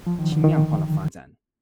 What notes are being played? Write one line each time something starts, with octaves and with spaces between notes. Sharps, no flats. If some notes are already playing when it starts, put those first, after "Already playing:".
F3
D#3
D3
D#3